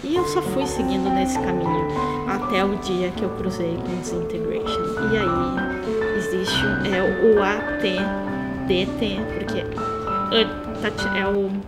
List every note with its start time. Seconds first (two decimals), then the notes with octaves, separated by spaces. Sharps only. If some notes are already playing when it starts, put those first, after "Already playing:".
0.16 D3 C6
0.46 F#3
0.61 A5
0.76 C4
1.06 C4 G5
1.35 D3 A5
1.66 D3 B5
1.96 B3 C6
2.26 B3
2.42 D6
2.56 B3
2.86 F#4
3.16 A2
3.46 F#3
3.77 B2
4.06 A3
4.37 A3
4.66 A3 E6
4.97 C2 F#6
5.20 E6
5.26 C4 D6
5.57 F#3 G6
5.87 A3
6.01 A6
6.17 A3
6.47 C2 G6
6.55 F#6
6.62 G6
6.77 F#3
6.93 A6
7.07 F#3
7.37 D4 G6
7.59 A6
7.67 D4 G6
7.97 G3 G6
8.27 C3 A6
8.57 C3
8.87 D4
9.17 A2 A6
9.47 A2 G6
9.77 A2 E6
10.07 G3 E6
10.37 D4 G6
10.68 A2
10.98 G3 F#6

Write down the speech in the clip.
E eu só fui seguindo nesse caminho até o dia que eu cruzei com Disintegration. E aí existe um, é o ATDT, porque é, tá é o.